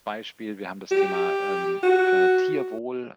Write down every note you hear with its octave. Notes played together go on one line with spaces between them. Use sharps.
G4
F#4